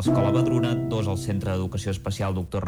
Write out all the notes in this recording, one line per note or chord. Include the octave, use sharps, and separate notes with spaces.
C3 B3 D#4 E4 E5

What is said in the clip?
l'Escola Badruna, dos al Centre d'Educació Especial Dr.